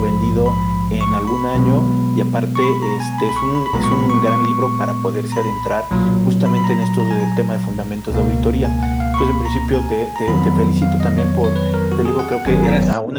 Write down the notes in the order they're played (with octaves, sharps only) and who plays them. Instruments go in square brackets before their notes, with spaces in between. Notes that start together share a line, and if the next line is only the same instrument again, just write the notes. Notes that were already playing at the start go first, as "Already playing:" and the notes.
Already playing: [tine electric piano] A#1 G#2 F3 G#3 B5
B5
C#6
B5
B1 B2 G#3 B3
C#6
B5
A#5
G#5
B5
B5
C#6
B5
B5
B1 A#2 G#3 B3 A#5
C#6
B5
C#6
C#6
A#5
B5
B1 A#2 F#3
B5
B5
A#5
A#5
A#5
G#5
A#5
C#2 B2 A#3
G#5
F#5
F5
C#6
B5
A#5
G#5
A#5
F2 D#3 F#3 B3 B5
F5
D#5
C#5
C#5
B4
A#4
F#4
G#4
F#5
F#5
G#1 F#2 D#3 F#3 B3 G#5
A#5